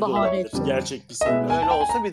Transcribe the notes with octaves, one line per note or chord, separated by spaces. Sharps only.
E5
C#5
F2 D3 G3
D#5
B2 G#3 B3 E5
G#5
A5
G5
G#5
A#5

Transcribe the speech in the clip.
Bahane olabilir. etti. Gerçek psikoloji. öyle olsa bir